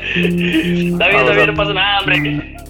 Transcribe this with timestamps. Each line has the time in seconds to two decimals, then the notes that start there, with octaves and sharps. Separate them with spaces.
0.16 F3
0.63 F3
1.11 D#3
2.06 D3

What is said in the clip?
Está bien, está bien, no pasa nada, hombre.